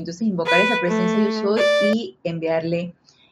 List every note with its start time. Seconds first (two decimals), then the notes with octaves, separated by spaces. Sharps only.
0.46 B4
0.88 A3
1.57 D5